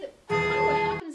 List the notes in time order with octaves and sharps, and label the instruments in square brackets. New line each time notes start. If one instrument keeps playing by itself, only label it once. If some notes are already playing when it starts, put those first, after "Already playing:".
[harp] D#1 E2 D#6 [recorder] G#4 [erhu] A5